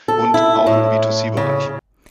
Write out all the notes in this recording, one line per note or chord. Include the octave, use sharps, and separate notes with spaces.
A4
E4
A2
C#3